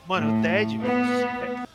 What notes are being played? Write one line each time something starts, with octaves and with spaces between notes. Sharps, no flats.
A2
B3